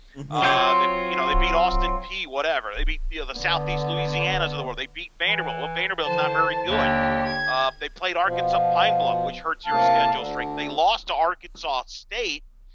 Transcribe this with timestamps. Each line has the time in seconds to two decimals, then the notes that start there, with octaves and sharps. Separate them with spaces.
0.42 F#3 C4 F4 C#5 G6
3.35 D3 B3
5.27 E3
6.05 D3 E3 C5 A5
6.66 D#2 D3 G4
7.27 G#6
8.23 B2 F3
9.66 A2 C3 A#3 F5 A5
10.11 D2 D3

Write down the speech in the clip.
Mhm. Uh, they, you know, they beat Austin Peay Whatever. They beat you know, the Southeast Louisianas of the world. They beat Vanderbilt. Well, Vanderbilt's not very good. Uh, they played Arkansas Pine Bluff, which hurts your schedule strength. They lost to Arkansas State